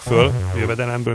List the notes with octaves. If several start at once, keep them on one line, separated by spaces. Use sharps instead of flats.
B2
E3
F2
B2
F#2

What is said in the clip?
föl jövedelemből,